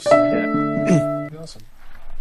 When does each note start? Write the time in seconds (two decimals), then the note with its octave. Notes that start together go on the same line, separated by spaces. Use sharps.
0.06 D5
0.11 D4 E5
0.33 A3
0.54 D3
0.77 D3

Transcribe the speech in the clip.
Yeah. awesome.